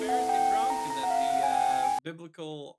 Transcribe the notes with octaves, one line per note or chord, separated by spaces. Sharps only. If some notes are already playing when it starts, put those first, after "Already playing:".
Already playing: C4 E4 A4
F#5
G5
A#5
A#5
F#5
F5
F#5
G#5
G5
G#5
G#5